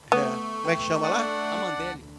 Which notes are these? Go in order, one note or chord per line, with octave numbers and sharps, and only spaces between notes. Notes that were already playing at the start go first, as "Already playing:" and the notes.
A3 B3 C#6
D4 D5 F#5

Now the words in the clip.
É. Como é que chama lá? Amandelli.